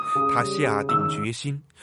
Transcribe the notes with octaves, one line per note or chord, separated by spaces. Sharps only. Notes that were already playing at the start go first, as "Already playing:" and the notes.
Already playing: D#6
C#3
G3
C#3
D#3 E6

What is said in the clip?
他下定决心